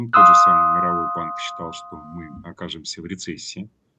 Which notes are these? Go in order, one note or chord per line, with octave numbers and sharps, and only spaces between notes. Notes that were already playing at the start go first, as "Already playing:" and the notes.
F5 C6 D#6 E6 F#6